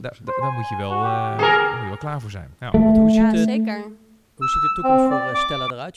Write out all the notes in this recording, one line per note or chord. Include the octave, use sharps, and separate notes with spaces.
C5
G#5
F#4
G4
G#4 A#4
A3
E6
C4
D5
D6